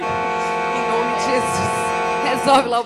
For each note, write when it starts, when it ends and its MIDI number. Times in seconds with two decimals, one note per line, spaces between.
0.02 2.73 40
0.02 2.73 53
0.02 2.73 57
0.02 2.73 66
0.02 2.73 70
0.02 2.73 78